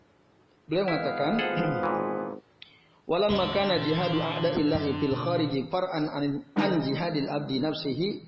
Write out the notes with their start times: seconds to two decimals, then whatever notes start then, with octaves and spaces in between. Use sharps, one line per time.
0.88 G#1 G#3 B3 E4 F5
1.39 F3 G#4 A4 F#5
1.83 A#2 E3
3.30 C#2 G2 D3
3.76 A#2 D#3
4.74 F#2 D4
5.11 B2
6.56 D3 E3 G3 G#3 D#4